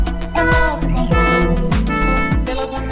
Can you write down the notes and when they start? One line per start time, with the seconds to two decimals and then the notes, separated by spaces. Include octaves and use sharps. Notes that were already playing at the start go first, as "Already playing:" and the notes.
Already playing: F3
0.38 B4
0.76 E3
0.95 F3
1.13 F3 A4
1.32 F3
1.51 E3 G3
1.69 A3 C4
1.88 B3 D4 A4
2.07 C4 E4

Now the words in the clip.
Remoto controle. Pela janela.